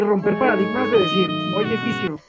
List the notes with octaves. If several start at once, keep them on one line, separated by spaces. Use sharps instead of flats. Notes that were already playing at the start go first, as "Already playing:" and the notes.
G#3 C#5
D#4 A4
G#3
D#4 A4
D#3 D#5
F#3 A3
D#3 D#5
F#3 A3
B2 F#4
G#3 C#4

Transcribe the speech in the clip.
romper paradigmas de decir, oye, Fisio,